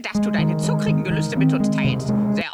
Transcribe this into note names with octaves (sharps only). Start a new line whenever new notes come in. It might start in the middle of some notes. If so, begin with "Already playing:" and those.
G#3
D#3
G#3
D#3
D#3
C4
G#3
C3
G#3